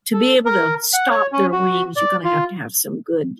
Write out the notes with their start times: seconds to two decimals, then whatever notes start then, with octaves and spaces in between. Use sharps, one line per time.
0.13 A4
0.45 A#4
0.94 F#5
1.10 C#5
1.33 C#4
1.52 F#4
1.96 D5
2.24 F4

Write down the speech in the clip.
To be able to stop their wings, you're going to have to have some good